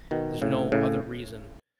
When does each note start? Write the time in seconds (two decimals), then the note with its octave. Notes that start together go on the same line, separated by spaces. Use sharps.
0.11 B2 D#3
0.42 A2 C#3
0.72 A2 C#3